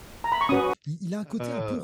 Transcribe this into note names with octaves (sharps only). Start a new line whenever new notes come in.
A#5
B5
C#6
C#4 F#4 B4 D#6